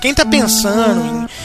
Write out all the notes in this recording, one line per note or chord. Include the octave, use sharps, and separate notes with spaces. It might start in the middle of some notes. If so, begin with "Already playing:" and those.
A3
A#3